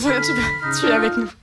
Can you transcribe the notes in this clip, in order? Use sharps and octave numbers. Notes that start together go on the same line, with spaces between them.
D3 B5 F6
C#3 D#4
D4
F4